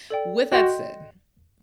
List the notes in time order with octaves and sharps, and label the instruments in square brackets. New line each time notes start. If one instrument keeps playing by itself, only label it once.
[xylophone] A4 D5 G5
[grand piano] F#4 [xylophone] D#5 G5 C6 G6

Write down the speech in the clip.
With that said,